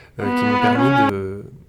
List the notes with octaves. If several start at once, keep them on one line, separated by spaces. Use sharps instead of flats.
B3
C#4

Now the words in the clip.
euh, qui m'ont permis de,